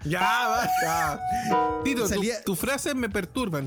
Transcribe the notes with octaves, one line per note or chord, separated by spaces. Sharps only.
F#5 A#5
D#4 A#4 B4